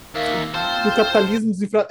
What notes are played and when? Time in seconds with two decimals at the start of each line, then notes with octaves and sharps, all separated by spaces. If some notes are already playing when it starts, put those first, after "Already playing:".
0.15 D#2 A#3 A#4 E5
0.54 C4 F4 C5 A5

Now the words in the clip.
do capitalismo desenfreado.